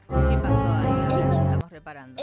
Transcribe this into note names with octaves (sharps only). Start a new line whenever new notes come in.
C#2 C3 C4
A#1 A2 C#4
G#1 F#2 C#3 C4
G#1 F#2 C#3